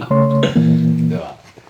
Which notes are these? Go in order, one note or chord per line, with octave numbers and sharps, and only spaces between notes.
C#3 A3 C#5 C6
A#2 E3 A#3